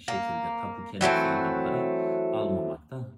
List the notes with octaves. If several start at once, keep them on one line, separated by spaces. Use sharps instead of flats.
A#3
E3 F#3 A3 C4